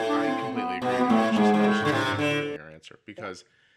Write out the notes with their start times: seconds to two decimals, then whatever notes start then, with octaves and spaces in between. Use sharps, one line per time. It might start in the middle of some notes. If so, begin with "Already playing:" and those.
Already playing: A2
0.08 D4
0.26 C4
0.54 B3
0.81 B2 B3
0.98 B3
1.10 A2 A3
1.32 A3
1.36 G#2 G#3
1.54 G#2
1.64 A2
1.82 G#2 D3
1.91 A2 C3
2.10 G#2
2.19 D3
2.28 A2